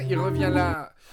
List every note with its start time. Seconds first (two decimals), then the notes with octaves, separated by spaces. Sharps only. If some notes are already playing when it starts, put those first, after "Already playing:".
Already playing: C3
0.13 D#4
0.26 F2
0.38 D4
0.45 D#4
0.53 D4